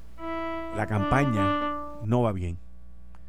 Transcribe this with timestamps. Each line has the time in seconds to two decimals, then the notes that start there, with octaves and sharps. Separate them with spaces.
0.20 E4
0.97 D4
1.36 D4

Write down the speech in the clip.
la campaña no va bien.